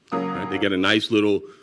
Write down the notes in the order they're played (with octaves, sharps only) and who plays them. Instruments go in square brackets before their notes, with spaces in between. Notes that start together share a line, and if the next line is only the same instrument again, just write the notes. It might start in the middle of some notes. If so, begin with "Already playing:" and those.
[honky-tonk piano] C#3 F#3 A#3 D#6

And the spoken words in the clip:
right? They got a nice little